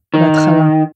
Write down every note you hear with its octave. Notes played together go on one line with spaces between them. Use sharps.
D#3